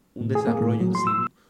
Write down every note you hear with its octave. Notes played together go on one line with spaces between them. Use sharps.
A2
G#4
A#3
A2
F#3
C6
E6